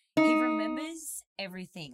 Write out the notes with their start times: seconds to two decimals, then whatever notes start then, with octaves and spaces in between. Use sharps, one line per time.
0.17 D#4